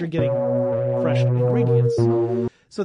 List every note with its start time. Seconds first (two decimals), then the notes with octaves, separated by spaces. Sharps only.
0.18 B2 C#5
0.72 A#2
0.78 B2
1.38 B4
1.53 A#4
1.67 A#4
1.83 A#4
1.97 A#2 F4
2.27 F#4